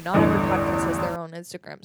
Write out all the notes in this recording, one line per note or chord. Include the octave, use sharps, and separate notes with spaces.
A1 E2 G2 D3 D#5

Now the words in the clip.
Not every podcast has their own Instagram.